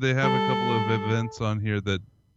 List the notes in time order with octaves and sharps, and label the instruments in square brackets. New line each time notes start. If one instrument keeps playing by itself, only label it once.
[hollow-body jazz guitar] G3 [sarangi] A4